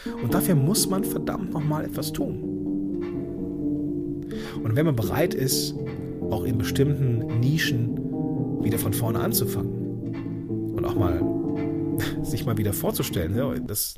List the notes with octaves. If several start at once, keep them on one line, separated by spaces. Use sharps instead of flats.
A#3
D2
C#3
F#3
A#3
D2
G2
G2
D#3
F#3
G2
G2
F3
F#1
F#2
D3
F3
F#1
A3
D2
C#3
F#3
A3
D2
F1
F1
F2
C3
F1
F1
D#3
E1
D2
C3
D#3
E1
A#1
A#1
A#2
G3
A#1
A#1
A1
A1
A2
F3
A1
A1
G1
G1
F#2
D#3
G1
G1
A#3
B1
B2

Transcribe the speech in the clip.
Und dafür muss man verdammt nochmal etwas tun. Und wenn man bereit ist, auch in bestimmten Nischen wieder von vorne anzufangen, und auch mal sich mal wieder vorzustellen. Das,